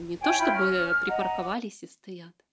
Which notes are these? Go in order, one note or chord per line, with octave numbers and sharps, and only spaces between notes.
E4 C#5 G5 G#5
E4 F4 G5 B5
C#4 F6
D#5 F#5 A#5
D6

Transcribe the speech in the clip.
Не то чтобы припарковались и стоят.